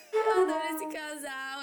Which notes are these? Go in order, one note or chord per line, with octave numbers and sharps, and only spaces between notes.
A4
A4
F#4
D#4